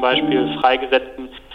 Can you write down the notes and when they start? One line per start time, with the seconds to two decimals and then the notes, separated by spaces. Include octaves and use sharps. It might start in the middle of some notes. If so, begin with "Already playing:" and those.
Already playing: G5
0.12 D#3 A#3 D4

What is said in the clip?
Beispiel freigesetzten